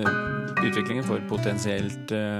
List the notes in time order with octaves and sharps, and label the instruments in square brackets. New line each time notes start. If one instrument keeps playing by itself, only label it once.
[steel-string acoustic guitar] B2 G#3 [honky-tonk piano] D#6 F#6 G6
[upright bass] C#3
[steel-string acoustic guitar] G3 F#4 [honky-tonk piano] D6 A#6 D#7
[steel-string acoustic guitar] G3 C#4
[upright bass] B2 [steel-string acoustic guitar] D4 E4
[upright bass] C3 A#3 [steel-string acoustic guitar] D4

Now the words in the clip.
utviklingen for potensielt